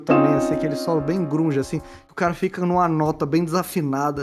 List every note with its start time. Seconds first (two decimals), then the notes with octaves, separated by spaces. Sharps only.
0.09 C4 C#4 D#4 F4 D#6 E7